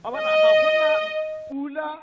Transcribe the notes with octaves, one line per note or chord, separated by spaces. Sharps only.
D#5